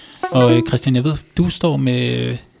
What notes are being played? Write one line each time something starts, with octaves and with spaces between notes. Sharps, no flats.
F#4
F3
B4
E4